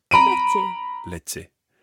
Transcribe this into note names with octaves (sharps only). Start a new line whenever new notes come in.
A#5 B5 D7 D#7